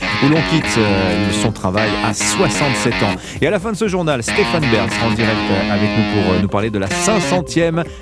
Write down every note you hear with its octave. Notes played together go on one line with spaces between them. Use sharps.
F#2
G#2
F#2
G#2
G#2
G#2
F#2
G#2
F#2
G#2
A#2
A#2
G#2
G#2
F3
C#3